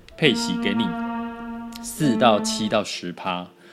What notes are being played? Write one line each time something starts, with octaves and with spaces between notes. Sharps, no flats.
A#3
A3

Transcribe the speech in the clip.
配息给你四到七到十趴。